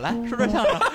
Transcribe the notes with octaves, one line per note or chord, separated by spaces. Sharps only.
A#3
G#3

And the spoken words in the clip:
来说说相声，